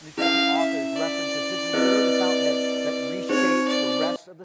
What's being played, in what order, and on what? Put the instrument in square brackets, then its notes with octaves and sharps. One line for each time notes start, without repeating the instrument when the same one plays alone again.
[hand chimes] C#4 E4 G#4 [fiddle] F5
[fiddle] E5
D5
[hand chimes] C4 E4 G#4 B4 D#5
[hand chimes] C4 D#4 G#4 C5 [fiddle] C#5
[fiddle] D5